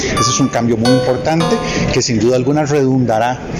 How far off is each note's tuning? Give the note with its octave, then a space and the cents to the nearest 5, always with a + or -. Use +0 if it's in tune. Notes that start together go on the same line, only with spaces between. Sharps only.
D5 -40 D6 +0
B4 +40 F#5 +0 C#6 +0
F3 +0 B3 -40 D#6 +0